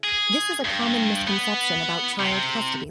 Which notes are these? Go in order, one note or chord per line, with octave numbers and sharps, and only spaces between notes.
G#4
G2
B3
C3